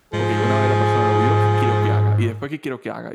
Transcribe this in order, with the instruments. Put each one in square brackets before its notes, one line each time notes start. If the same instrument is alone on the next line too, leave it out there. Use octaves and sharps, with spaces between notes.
[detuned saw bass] G#2 [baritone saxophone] F3 [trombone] G#4